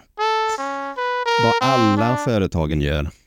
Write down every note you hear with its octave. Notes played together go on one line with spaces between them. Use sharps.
A4
C#4
B4
A#4
C4
D4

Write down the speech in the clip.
Vad alla företagen gör,